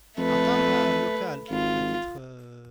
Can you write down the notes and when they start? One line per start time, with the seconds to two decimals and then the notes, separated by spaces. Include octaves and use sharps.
0.17 F2 A3 B4
1.50 G#1 F4